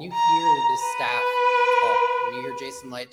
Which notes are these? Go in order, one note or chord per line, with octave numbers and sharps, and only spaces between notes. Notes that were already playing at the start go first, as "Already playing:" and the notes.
A#5
B4